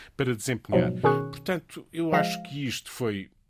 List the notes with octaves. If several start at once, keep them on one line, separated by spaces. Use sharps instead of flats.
G#2 B2 F3 F#3 G#3
B2 D#3 C#4 G#4 C#6 F#6
F3 G#3 F5 A#6